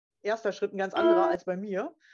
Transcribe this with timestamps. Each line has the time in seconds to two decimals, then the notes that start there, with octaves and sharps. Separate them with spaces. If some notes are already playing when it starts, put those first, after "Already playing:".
0.97 E4 F4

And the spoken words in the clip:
erster Schritt ein ganz anderer als bei mir.